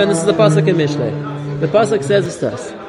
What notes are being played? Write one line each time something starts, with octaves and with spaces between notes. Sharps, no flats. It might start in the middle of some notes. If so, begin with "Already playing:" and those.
Already playing: E3
D#3
D3
D3
C#3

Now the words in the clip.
And this is the pasuk in Mishlei. The pasuk says this to us.